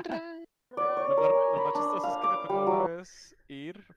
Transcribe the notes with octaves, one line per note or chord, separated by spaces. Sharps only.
D5
C#5
A#4
G#5
B5
D4
F5
D6
G3
F#3